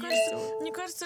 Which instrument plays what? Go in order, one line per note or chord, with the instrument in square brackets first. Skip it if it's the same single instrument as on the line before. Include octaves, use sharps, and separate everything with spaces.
[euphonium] A4 [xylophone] E5 E7 F7